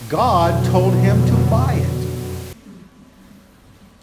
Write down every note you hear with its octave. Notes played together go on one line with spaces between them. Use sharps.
F2 B2 D3 F#3